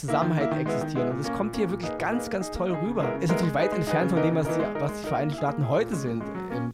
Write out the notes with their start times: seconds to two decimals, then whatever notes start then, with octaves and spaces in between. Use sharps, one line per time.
0.08 A#3 E4
0.22 D#3
0.37 A#3 E4
0.51 D#3
0.66 G#3 B3 E4
0.81 D#3
0.96 G#3 B3 E4
1.10 A#2
1.24 A#3 C#4
1.38 A#2
1.53 A#3 C#4
1.68 A#2
1.82 A#3 D#4 G#4 B4
1.98 A#2
2.11 A#3 D#4 G#4 B4
2.26 A#3
2.41 D#4 G#4
2.55 A#3
2.70 D#4 G#4
2.85 C#3
3.00 G#3 B3 E4 A#4
3.13 C#3
3.29 G#3 B3 E4 A#4
3.43 G#3
3.58 D#4 G#4 B4
3.72 G#3
3.87 D#4 G#4 B4
4.01 C#3
4.16 E3 B3 D#4 A#4
4.31 C#3
4.45 E3 B3 D#4 A#4
4.60 G#3
4.75 D#4 A#4
4.89 G#3
5.04 D#4 A#4
5.19 A#3
5.32 E4
5.38 G#4
5.47 A#3
5.62 E4 G#4
5.77 A#2
5.92 G#3 C#4
6.06 A#2
6.21 G#3 C#4
6.35 F#3
6.50 A#3 C#4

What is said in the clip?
Zusammenhalt existieren. Und das kommt hier wirklich ganz, ganz toll rüber. Ist natürlich weit entfernt von dem, was die, was die Vereinigten Staaten heute sind, im